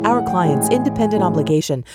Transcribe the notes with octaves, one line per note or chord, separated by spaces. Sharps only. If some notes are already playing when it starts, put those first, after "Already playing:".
Already playing: A2 E3 G#3
F#5
G5
A2 E3 G#3 G#5
G#5
G#5
A2 E3 G#3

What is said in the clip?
our client's independent obligation